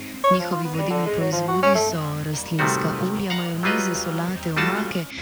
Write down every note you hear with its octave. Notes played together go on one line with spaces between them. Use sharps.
C#5
F3
F4
B3
G3
D3
G#3
F#3
F3
F#4
C#4
A3
C3 D#3 G3 A3 C4 F#4
F5 F#5 A#5
F#3 G3 F4 B4 D#5
G3 A3 F4 F#4 A5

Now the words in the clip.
Njihovi vodilni proizvodi so rastlinska olja, majoneze, solate, omake,